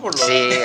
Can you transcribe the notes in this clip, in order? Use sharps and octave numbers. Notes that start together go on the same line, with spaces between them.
E5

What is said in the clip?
Por los... Sí.